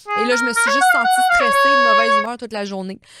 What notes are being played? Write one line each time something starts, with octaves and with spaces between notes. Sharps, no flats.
G#4
A#4
A#4
C#5
F#5
F5
F#5
F#5
F5
C#5
C#5